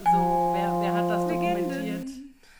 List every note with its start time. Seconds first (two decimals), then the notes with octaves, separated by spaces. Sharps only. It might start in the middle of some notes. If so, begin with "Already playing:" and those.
0.06 F3 G#5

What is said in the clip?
So, wer, wer hat das Legenden. dokumentiert?